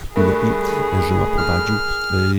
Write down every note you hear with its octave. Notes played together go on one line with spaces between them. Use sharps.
G2 A3 G#4 A#4
F6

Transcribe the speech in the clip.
No i Żyła prowadził e,